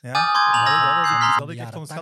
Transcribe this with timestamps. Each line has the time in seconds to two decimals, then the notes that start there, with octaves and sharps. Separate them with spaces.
0.15 G#5 D6 D#6 F6 G6 A6
0.34 A#5 C6 D6 G6 G#6
0.53 A#5 G6 F7 F#7
0.66 D6 E6 G#6 A#6
1.04 D#6 F#6 G6 C7
1.21 A#5 C6 F6 B6